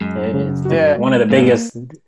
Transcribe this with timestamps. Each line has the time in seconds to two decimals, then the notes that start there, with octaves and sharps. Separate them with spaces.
0.01 F#2 G#3
0.34 C#3
0.65 F#4
0.98 G#3
1.30 G#2 A#3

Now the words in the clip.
It's the, Yeah. one of the biggest.